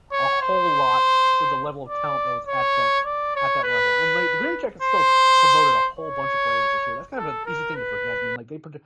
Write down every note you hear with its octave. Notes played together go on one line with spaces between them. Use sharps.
C#5
C5
D5
C#5
D5
C#5
B4
C5
C#5
A4
A#4
B4